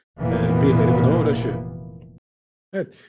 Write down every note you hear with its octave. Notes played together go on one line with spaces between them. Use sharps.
F1 A#2 E3 A#3 B3